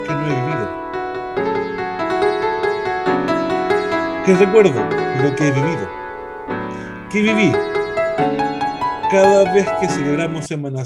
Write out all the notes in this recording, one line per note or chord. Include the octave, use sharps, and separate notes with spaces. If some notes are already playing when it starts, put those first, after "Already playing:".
Already playing: D3 G#3 D4 B4
E4
F#4
E4
F#4
F#4
A2 F#3 A3 C#4 G#4
A4
G#4
F#4
E4
F#4
G#4
A4
G#4
F#4
C#3 F#3 B3 D4 F#4
E4
F#4
G#4
E4
F#4
E3 A3 D4 F#4
G#4
F#4
G#4
C#5
A4
B4
A2 F#3 B3 D4
E4
F#4
G#4
G#4
E5
D3 A3 C#4 F#5
G#5
G#5
B5
A5
G#5
F#5
E5
D3 F#3 C#4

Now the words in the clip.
que no he vivido? ¿Qué recuerdo? Lo que he vivido. ¿Qué viví? Cada vez que celebramos Semana